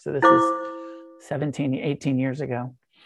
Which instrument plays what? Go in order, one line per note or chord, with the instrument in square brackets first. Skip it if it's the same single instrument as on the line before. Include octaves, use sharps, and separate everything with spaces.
[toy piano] E4 C5 D6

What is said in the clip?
So this is 17, 18 years ago.